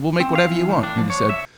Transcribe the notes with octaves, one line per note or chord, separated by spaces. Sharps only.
C4
F5
E3
A2
D4
F3
C#5
E5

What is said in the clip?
"We'll make whatever you want." And he said,